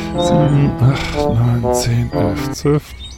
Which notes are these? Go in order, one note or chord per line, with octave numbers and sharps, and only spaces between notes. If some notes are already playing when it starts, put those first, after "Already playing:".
Already playing: E3 G#3
D3 F3
B2
C3
E3
E3
D3
B2
F2 D3
C3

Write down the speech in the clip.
7, 8, 9, 10, 11, 12,